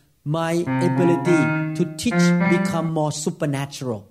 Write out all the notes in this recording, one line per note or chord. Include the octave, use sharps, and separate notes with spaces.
C3
C#3
D#3
F3
G3